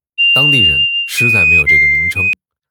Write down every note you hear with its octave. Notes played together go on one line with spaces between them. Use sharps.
F7
D#7
C7
D#7